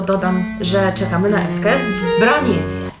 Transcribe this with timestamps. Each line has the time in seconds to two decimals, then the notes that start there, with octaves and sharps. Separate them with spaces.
0.18 A3
0.66 A2
0.95 A2
1.27 F3
1.67 G#4
2.01 A#4
2.41 F#2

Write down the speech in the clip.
dodam, że czekamy na SK w Braniewie.